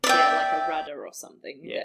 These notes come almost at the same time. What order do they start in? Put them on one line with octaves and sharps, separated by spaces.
D5 E5 G5